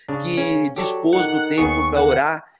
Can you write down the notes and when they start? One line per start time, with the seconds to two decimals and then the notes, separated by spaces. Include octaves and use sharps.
0.09 C#3 D4
0.37 C#3 C#4
0.76 F#3 G4 A4 D5
1.13 D#3 F#5
1.58 D#2 B3 G#4 C#6
1.96 A#3 F#5